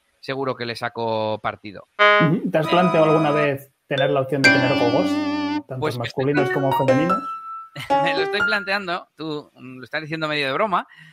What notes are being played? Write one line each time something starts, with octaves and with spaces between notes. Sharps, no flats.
G#3
G#2 E4 D#6
C5
G2 C#4 D4 E4 G6 C7 D7
F#4
A#5
C4
E6
C#4
G4
F6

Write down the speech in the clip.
seguro que le saco partido. ¿Te has planteado alguna vez tener la opción de tener gogos, tanto pues masculinos como femeninos? me lo estoy planteando, tú lo estás diciendo medio de broma,